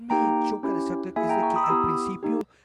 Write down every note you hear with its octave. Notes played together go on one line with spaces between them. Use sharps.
A#3 D#4 G4 G5 A#5
C#4 E4 G4
A#3 E4 G#4 E5 G#5
G5 A#5
A#5 C#6
B5 D#6
E6
B3 E4 G4 B5 D#6
A#3 D#4 G4